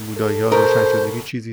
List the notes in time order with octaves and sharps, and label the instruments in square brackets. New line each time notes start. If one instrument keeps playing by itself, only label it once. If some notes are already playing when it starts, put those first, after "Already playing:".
[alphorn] A4
[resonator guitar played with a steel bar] B2 A#4 [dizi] C5